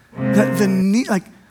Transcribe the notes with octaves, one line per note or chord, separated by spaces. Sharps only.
C3 G#3 A#3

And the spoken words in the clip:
that the need, like,